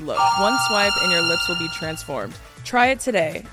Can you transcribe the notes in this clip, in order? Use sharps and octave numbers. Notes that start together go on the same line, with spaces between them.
G5 A#5 D6 F6